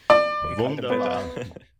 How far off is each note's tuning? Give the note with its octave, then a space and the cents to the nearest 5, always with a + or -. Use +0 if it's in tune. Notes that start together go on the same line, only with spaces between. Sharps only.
D5 +25
B3 +20